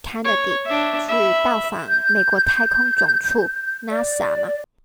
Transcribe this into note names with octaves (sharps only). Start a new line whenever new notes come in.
C#5
D4 E5
E5 B5
G6
D5